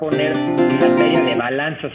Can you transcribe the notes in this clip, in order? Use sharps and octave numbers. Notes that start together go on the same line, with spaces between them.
C3 D4 G4
D4
F3
C4 F4
G4
A#3 C4 F4
F4 A#4
F3 F4 A#4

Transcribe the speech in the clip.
poner en materia de balanzas